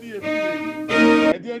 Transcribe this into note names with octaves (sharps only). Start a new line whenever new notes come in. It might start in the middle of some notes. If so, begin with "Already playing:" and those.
D#4
A#3 C#4 D#4 A#4 D#5